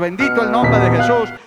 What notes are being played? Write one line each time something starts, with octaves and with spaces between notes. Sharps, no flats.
B2 F6 C#7
D#1 B6
F5 F#6